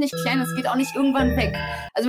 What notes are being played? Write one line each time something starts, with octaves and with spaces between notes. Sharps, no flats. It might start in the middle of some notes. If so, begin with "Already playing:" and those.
E3 E6 G#6
G#5 A5
D2 B2 D#3 G3 D5 A#6
F5 A5 B5 G6 G#6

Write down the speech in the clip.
nicht klein, das geht auch nicht irgendwann weg. Also